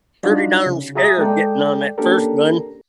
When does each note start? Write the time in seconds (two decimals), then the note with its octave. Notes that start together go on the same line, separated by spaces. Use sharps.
0.23 G3 D4 D#4 F4 F#4
0.66 C#3
0.95 F#4 G#4 E5 A#5 D#6
1.18 G#3 A4 D5 G5
1.98 A#3 C#4 D4 G4 A4 A#4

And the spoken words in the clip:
pretty darn scared getting on that first one.